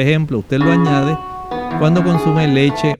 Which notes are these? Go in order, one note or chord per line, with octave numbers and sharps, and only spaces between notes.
C#3
F#4
B3
E2
F#2
G#4
B3
A3